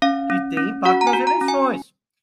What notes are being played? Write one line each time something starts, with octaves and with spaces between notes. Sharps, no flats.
C#4 F5
C#4
C#4
F#4 F#5
A#5
G#5
F#4
A#5
C#4
G#5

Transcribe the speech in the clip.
que tem impacto nas eleições,